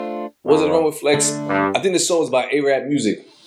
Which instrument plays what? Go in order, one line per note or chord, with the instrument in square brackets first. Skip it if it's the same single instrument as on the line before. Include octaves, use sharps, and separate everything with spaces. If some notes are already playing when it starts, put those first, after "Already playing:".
Already playing: [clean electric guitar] A3 D4 F4 C5
[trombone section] F2
[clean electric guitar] D3 A3 D4
[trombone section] G2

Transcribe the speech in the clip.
was it the run with Flex? I think the song was by A-Rap Music.